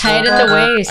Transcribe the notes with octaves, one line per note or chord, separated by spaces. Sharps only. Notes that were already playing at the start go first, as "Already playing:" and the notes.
D#3 F#6
G#3 B3 G#6
F#6
D#3 F6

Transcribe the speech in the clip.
Tight at the waist.